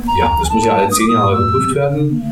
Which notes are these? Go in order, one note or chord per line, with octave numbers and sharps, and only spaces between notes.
A#5
G#5
A5
D#6
D6
D#6
E6